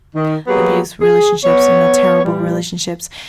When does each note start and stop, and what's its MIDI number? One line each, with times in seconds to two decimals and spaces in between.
0.15 0.36 51
0.47 0.79 54
0.47 0.79 58
0.47 0.79 59
0.47 0.79 67
0.47 0.79 68
0.47 0.79 71
1.01 1.32 68
1.45 2.22 59
1.45 2.22 73
2.24 2.58 46
2.24 2.58 52
2.24 2.58 55